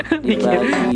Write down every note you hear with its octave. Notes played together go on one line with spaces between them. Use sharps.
G3 G#4 C5
G4 B5
D3 F#3 G3 F#4 D5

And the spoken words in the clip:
Dibagi.